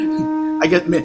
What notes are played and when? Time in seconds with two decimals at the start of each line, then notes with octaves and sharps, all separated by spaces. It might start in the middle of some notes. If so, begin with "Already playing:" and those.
Already playing: D#4
0.85 D#4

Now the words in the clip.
I get